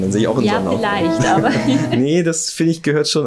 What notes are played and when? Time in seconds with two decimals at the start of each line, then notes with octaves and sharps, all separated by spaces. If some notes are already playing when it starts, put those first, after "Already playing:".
Already playing: B2
0.14 D#4
0.42 C3 E3 F4
1.00 A2 E3 E4
1.28 D#4
1.57 B2 D#4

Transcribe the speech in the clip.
Dann sehe ich auch einen ja, Sonnenaufgang. vielleicht, aber nee, das finde ich gehört schon.